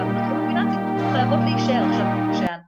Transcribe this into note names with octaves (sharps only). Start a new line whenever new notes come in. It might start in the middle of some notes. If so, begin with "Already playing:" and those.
Already playing: A#2 G3 A#3 D#4 G4
A#2 G3 A#3 D#4
A#2 G3 A#3 D#4 G4
A#2 G3 A#3 D#4